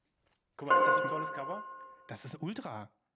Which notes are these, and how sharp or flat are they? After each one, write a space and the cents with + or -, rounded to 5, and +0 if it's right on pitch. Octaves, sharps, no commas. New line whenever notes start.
G4 -40 C5 +15 C6 +30